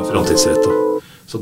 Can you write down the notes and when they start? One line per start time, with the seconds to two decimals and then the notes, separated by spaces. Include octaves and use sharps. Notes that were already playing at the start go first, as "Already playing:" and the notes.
Already playing: A3 C4 D#4
0.09 F#4
0.24 A4
0.35 C5
0.44 A4
0.55 A4
0.65 C5
0.70 B4